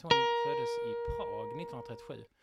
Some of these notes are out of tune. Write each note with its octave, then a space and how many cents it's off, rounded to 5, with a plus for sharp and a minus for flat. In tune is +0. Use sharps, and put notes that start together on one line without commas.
A#4 +20